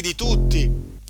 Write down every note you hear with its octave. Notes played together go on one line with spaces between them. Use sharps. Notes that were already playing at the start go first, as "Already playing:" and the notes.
F1